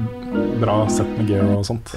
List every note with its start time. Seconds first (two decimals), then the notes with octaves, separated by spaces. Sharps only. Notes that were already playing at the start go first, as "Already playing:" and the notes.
Already playing: B3
0.32 G#3 D4 D#4 F4 A#4 D5
0.86 G#3 B3 F4
1.40 G#3